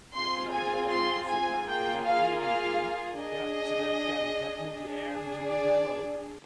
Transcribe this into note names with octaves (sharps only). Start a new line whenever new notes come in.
C4 F4 G#4 C6
G#5
C6
G#5
A#3 F4 G#4 G5
F5
F5
D4 G#4 D#5
D4 G#4
D5